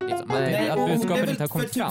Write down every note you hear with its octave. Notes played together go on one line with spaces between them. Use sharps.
F#4
F4
G#4
F#4
D#4
B3
A#3
F#3
G#3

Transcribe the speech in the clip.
Liksom. Att, Nej. Nej, att och hon budskapet blev inte har väl för kommit fram.